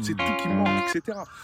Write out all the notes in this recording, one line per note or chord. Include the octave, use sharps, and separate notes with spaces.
C#4 F4
G2
F4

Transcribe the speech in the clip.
Mm. C'est tout qui me manque, etc.